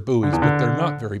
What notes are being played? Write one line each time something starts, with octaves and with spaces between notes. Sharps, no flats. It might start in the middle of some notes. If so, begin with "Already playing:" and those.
D3
E2
D3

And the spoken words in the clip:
buoys, but they're not very